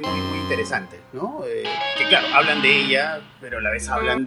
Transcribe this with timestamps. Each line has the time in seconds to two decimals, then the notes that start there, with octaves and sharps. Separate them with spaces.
0.04 F#2 C4 C6
1.65 E5 G#5
1.81 C#5
1.96 D#4
2.16 D#4 E4
2.40 D3 G#3
3.52 C#2
3.96 A3